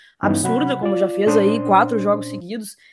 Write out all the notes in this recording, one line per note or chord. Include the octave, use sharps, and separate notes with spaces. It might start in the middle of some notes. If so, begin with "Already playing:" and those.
G2 E3 B3 C#4 D#4 E4
C3 F#3 F#5 B5
F4 D5
A#2 C#4 D4 C5 C6 D#6